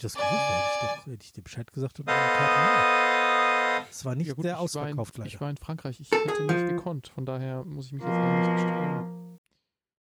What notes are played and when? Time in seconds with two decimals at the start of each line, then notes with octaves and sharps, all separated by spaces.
0.16 D5 G#5
2.08 B3 A4 C5 D#5 F5 D#6
6.13 A4
6.28 G#4
6.49 F3
8.02 B2 F3 A#3 F4